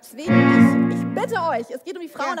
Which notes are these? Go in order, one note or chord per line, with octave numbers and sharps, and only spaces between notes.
A#2 F3 A#3 C#4